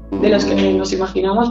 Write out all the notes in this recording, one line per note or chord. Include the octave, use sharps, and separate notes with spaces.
G2
F2
G#2
C3
G2